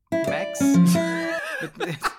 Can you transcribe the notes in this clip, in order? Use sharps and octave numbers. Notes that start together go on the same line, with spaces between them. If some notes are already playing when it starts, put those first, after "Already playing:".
E4
D5
C#4
F3
E4